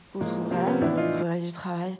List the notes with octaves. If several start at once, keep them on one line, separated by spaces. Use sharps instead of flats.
A2 F3 G#3 A#3
C3 F3 A#3 C4
B3 C#4
A2 E3 D4 E4
D#4 F4